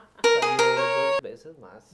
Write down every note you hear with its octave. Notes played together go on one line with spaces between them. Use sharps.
A#4
G#4
A#4
C#5